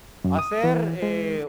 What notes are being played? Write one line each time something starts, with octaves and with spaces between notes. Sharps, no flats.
F#2
D#6
E3
G#3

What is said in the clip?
hacer eh,